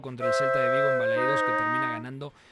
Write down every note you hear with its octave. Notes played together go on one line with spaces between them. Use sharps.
C5 E5
D#4